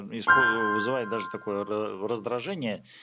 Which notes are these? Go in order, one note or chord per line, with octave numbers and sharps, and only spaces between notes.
C6 F6 G6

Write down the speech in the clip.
вызывает даже такое раздражение